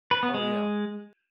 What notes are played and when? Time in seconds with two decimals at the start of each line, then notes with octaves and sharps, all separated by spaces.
0.11 B4
0.23 B3
0.34 G#3